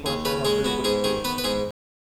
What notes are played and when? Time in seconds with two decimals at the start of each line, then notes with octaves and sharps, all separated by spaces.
0.06 D#2 G#4
0.25 C#3 B4
0.45 G#3 G#4
0.64 B3 F#4
0.84 G#2 G#4
1.04 D#3 G#4
1.24 B3 B4
1.38 B4
1.44 G#2 G#4